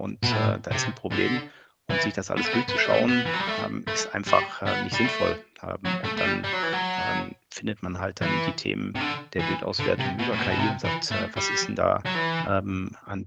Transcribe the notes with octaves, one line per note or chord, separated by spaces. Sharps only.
B2
A2
C3
D3
E3
B3
A3
B3
B3
A3
G3
A3
B3
E3
F#3
G3
A3
A3
G3
B3
G3
A3
F#3
A3
A3
G3
G3
F#3
E3
F#3
E3
C3
D3
E3
D3
C3
B2
A2
B2
B2
C3
E3
A3
G3
F#3
E3